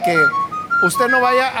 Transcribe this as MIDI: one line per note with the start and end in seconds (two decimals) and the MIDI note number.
0.01 0.11 77
0.14 0.29 89
0.31 0.44 85
0.51 0.62 87
0.70 0.86 89
0.94 1.03 85
1.07 1.19 92
1.22 1.39 85